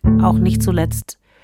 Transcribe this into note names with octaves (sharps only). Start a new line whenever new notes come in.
D1 A2 A3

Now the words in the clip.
auch nicht zuletzt